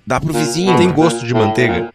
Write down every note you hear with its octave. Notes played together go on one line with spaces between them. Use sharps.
A#2
B2
A#2
A2
A2
A#2